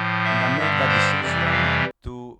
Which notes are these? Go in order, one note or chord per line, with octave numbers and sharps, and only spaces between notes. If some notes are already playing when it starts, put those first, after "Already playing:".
Already playing: A2 F3
E5
G2 D3 G3
C5
F2 C3 E3 G3 D5
F5